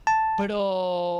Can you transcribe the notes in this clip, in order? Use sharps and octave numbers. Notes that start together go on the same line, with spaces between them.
A5